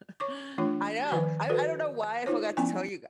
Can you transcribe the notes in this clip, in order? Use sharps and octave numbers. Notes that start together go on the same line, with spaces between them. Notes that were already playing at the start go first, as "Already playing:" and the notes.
C#5 C#6 D6
E3 A3 D4 F4 C#5
D#3 F3 B4 G#5
F#4 A4 B4 C5
D#4 F4 C5 C#5
F3 B3 C#4 E4 G#5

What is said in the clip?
I know. I, I don't know why I forgot to tell you.